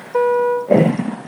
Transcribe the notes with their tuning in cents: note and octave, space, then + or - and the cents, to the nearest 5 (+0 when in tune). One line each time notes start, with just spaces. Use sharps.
B4 -25